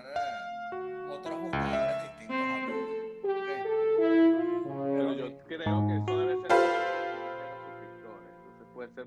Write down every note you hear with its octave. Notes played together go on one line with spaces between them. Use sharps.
F5
F#4
E4
C#2
E5
C4
A4
G4
A4
E4
F4
C#3
G#2
F#4
F4 G4 A4 B4 C5 F5